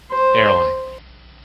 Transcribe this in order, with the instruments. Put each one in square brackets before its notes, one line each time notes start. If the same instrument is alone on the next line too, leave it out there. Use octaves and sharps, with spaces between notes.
[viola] C5